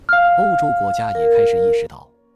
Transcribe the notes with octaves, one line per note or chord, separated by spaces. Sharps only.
F5 F6
A#4